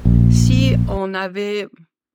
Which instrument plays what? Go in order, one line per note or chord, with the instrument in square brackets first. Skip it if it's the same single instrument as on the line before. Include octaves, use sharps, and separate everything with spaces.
[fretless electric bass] A#1